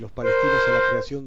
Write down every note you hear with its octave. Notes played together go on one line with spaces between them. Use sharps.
A#4 C5